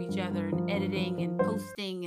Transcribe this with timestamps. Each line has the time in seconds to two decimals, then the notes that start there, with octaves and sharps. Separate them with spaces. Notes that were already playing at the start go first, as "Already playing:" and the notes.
Already playing: F3 A#4
0.09 G2
0.31 G2
0.53 F3
0.74 G2
0.96 F3
1.18 F3
1.39 G2 C5